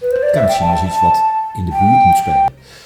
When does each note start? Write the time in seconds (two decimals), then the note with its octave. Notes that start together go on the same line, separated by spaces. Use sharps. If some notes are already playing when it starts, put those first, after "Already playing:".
0.02 B4
0.12 C5
0.23 D5
0.36 E5
0.48 G5
0.61 A5
1.72 G5